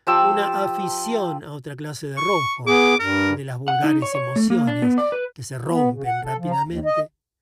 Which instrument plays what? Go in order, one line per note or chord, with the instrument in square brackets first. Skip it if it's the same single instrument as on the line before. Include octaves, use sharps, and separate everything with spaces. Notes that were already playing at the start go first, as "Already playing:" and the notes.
[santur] F3 G4 A5 E6
[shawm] C#6
[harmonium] B3 G#4 [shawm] D6
[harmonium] G2 [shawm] A#4
[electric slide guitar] F#5
D#4
C#5
C#5
A3
A#3
D4
B3
D5
B4
[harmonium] B3
C#3
F#5
A4
F3
A#5
D#2
D#5